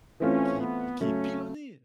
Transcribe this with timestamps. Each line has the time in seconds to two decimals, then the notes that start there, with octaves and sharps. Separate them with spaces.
0.20 E3 A3 C4 C#4 F4
0.60 B3
1.00 C#3 F#3 A3 C#4